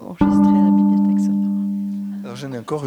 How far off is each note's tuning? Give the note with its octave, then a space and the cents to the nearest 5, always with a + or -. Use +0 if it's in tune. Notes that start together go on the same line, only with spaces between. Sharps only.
G3 +35 D4 -5